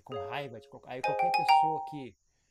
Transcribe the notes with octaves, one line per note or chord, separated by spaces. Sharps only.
G#4 C#5 F5
G#4 C5 D#5 G#5
G5
G#5
G5 A#5